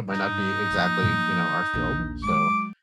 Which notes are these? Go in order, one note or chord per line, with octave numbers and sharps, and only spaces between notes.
G2 D#4
F3 A#3
A#1 D#2
F#3 G#3 D6